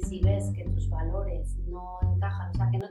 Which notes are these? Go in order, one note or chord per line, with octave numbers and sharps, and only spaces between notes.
G3
G2
F#1
F#2
A#2